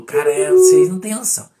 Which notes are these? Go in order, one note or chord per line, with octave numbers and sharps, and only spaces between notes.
A4
A4
G4
F#4